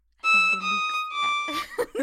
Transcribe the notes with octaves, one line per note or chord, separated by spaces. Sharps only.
E6
D#6
D6